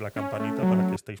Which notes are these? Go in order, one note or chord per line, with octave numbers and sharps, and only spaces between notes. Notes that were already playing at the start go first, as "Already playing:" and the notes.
C#4
A3
F#3